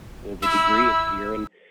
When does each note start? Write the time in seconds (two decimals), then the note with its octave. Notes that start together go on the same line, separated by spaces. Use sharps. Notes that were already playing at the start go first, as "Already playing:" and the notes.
0.42 E4 E6